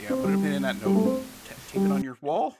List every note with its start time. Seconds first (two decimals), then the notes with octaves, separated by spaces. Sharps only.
0.09 C4
0.23 G3
0.85 G3
0.95 A3
1.05 C4
1.76 G3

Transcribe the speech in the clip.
Yeah, put a pin in that note and t- tape it on your wall.